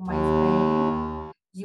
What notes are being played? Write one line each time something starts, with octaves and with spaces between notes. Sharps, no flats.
D#2